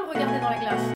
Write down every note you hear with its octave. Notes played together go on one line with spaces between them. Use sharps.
B2 A3 F#5
G#5
G#5
G#5
B2 A3 F#5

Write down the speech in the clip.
me regarder dans la glace.